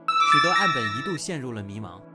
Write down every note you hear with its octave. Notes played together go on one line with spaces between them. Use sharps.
E6
D6
A6
E6
A#6